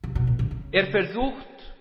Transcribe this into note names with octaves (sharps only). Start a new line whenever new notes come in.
C3
B2
A2
D3
C#3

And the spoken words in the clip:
Er versucht